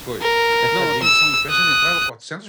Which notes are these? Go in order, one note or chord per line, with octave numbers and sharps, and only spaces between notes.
A#4
E6
D#6 F#6